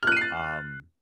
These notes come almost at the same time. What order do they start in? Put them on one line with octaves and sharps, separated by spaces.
F6 F#6 D#7 C7 A6